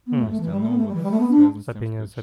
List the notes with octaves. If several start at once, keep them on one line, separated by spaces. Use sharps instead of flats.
B3
A3
A3
E3
G3
A3
B3
A3
G3
E3
G3
A3
B3
D4